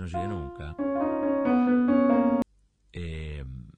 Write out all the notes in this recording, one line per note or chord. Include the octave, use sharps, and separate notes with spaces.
F4
C#4
F4
D#4
C#4
B3
B3
C#4
A#3